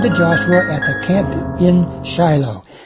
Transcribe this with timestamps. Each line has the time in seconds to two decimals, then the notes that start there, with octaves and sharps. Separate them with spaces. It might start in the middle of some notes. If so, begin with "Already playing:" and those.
Already playing: G#1 G#2 G#3 C#4 G#6
0.11 F6
0.32 G#6
0.52 A#6
0.82 G#6
1.12 F1 D#2 C#3